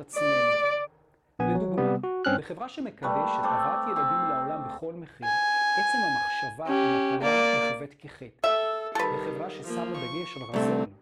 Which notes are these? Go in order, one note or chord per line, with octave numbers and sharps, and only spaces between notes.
D5
A#1 B3 G#5
F#3
C3 G3 B3
F#4
G2 C4 C#4 F6 F#6
G3 A3 A#3 B4
A3 C4 A4 D6
C4 E5
G#5
C#4 G4
A#3 D5
A4 E5
D#3 G3 A4 B4
F3 A#3
C#6
C2 D3 A3 C4